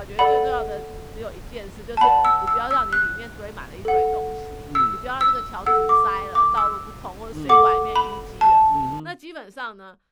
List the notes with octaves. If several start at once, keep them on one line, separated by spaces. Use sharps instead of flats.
A4 D5 F#5 B5
A5
B4 D5 F#5 B5
E6
E6
E6
F#6
A4 F#5
E6
E6
A4 F#5 E6
D6
D6
E6
A4 F#5 D6
B5
A5